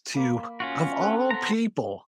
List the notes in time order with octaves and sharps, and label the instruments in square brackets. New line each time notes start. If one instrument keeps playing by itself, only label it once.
[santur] A#3 B5
[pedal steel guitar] C#4 F4 F#4
[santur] C4 A4 F#5
[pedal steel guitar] B3 A#5